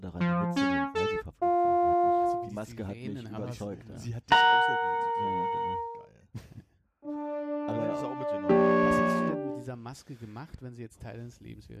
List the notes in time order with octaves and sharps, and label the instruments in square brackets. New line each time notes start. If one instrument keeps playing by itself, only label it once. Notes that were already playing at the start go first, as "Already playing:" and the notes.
[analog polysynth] F3
C#4
A4
[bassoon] F4
[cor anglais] A#4 [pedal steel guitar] F#5 [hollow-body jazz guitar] A#5
[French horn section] D4
[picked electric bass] F3 A#3 [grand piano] G4 [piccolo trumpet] C#5